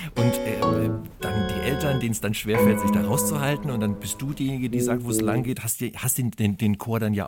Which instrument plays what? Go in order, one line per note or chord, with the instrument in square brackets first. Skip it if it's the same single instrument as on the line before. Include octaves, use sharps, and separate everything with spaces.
[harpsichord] B2 C#4
[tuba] E2 [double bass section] A2 [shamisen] C#5
[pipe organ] D#2 F#3 A3 C5 F#5 G#6
[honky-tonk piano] G#2 B4 C#7
[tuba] B2
A2